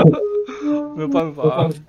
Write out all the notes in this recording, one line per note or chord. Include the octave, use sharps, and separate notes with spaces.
G#4
D4
C#4